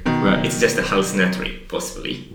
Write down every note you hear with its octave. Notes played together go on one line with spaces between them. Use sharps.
B2 D#3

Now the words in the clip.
Right. It's just a hallucinatory, possibly.